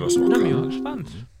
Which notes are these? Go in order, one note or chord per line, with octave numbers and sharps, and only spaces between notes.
F4
C4
G4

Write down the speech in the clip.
das noch da bin ich kann. mal gespannt.